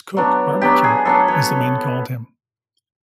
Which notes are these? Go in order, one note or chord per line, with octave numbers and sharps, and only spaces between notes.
F#3 B3 D4
F#3 B3 D4 G4
G#4
F#3 B3 D4 A4
C#5